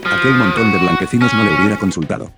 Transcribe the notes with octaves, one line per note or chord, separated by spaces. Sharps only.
F3
F#4
C#4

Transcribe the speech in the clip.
Aquel montón de blanquecinos no le hubiera consultado.